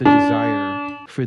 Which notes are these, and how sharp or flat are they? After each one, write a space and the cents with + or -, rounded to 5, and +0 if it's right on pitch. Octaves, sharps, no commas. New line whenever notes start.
D4 -35